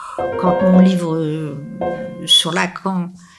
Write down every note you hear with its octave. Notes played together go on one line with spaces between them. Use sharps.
C5
A#4
C5
C#5
C5
C5